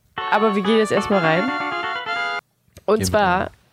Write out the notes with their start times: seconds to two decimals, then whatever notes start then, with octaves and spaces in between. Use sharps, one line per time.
0.18 F#4 A4 C#5
0.65 G#4 B4 D5
0.97 F#4 A4
1.12 F4 G#4 F5
1.24 D4 F#4
1.36 D4 F#4
1.48 D4 F#4
1.60 D4 F#4
1.71 F4 G#4
1.83 F#4 A4
1.96 B4
2.06 A4 F5
2.16 G#4 B4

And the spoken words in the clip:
Aber wir gehen jetzt erstmal rein. Und Gehen zwar,